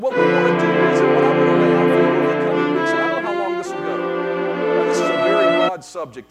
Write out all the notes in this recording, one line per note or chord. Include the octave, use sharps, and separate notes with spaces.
D3 F3 C4 B4
E4
G4
F4
E4
E4
D4
E4
F4
F3 B3 D4 G4
G4
A4
E5